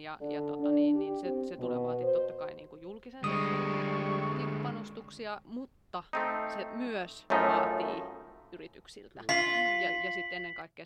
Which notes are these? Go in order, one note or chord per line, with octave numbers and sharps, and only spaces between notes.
D3
D4
G4
C4
B2
C5
D3 G3 G#3 C#6 D#6
A3 C4 D#4
F#2 A2 F3 A3 D#4
F4 B6 C7 F#7